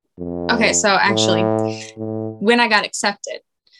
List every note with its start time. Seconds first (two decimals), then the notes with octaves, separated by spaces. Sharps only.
0.18 F2
1.07 A2
1.97 A2